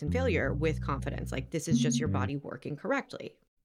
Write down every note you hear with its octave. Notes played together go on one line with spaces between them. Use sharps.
F2
B1
C#3 A#3 B3
G2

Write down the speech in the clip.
and failure with confidence. Like this is just your body working correctly.